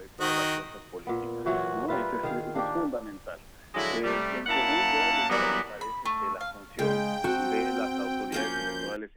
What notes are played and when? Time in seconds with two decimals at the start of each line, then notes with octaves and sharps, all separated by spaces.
0.20 D#3 F#4 D#5
1.07 A#2 B3
1.46 A#2 E3 F#3 F#4
1.88 G3 F4 B4 E5
2.23 D#3 G#4 F5
2.55 A#3 D4 G4
3.75 D3 F3 F#3 G#3 E4
4.04 C3 G3 A3
4.47 F#2 A#3 E4 F#5 A5
5.29 E3 F#3 G3 A#3 B3 E4
5.81 B5
6.05 A3
6.41 F5
6.79 C#3 G#3 G5
7.24 C4 F#4 A5
8.32 F3 A#3 C#4 G6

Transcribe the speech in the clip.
de todas las fuerzas políticas, ¿no? Eso es, eso es fundamental. Eh, en segundo lugar, me parece que la función de las autoridades electorales,